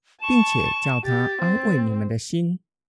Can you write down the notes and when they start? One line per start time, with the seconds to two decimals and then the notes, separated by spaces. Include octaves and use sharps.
0.22 A5 C#6 E7
1.05 G4 A6
1.42 C4